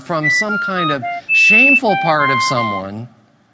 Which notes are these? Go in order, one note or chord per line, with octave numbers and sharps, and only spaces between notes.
B6
F6
D#6
F5
E7
G5
C6
C6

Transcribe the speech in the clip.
from some kind of shameful part of someone,